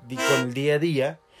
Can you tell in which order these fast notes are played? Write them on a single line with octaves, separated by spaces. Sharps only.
C4 E4 A#4